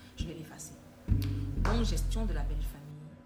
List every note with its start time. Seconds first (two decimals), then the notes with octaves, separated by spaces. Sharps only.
0.20 D#3
1.08 G1 C#3
1.57 F1